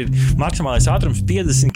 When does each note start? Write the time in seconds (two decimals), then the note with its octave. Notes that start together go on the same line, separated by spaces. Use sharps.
0.05 C3
0.29 E3
0.52 D3
0.76 B2
0.99 G2
1.46 C3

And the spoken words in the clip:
ir maksimālais ātrums 50